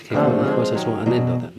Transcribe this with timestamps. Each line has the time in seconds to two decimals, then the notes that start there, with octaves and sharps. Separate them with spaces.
0.14 D#2 D3 F3 A3 C4
0.44 F3 G#3 C4 F4
0.75 F#2 D#3 F#3
1.06 E2 B2 F#3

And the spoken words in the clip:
que Ajá. cosas son anécdotas